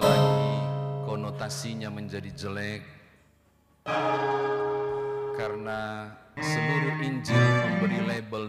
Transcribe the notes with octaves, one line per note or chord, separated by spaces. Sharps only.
C#3 G3 C4 D#4 G#4 A4
G#2 C3 D#5
D#3
B2 D5
F3 G3